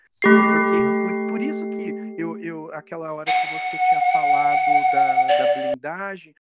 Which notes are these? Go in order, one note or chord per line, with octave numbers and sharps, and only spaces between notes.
A3 G4 C7
F#5
D5